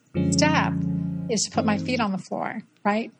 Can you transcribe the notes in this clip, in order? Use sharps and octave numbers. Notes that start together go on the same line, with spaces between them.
F#2 D3 F3 G#3 C#4
G2 E3 A3 C4 D#4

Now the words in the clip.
step is to put my feet on the floor, right?